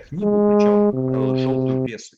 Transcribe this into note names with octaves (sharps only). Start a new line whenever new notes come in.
G#3
C3